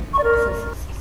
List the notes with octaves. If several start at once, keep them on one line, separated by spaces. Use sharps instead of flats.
C#6
D5
A#4